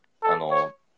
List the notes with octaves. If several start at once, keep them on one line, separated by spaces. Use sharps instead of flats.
A4
C#5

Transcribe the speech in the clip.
あの、